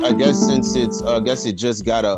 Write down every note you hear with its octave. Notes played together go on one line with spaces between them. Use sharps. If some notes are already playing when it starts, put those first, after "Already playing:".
Already playing: E4
A3
G3
A3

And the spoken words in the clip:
I guess since it's. uh, I guess it just got a.